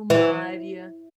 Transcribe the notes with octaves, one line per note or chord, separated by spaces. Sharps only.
E3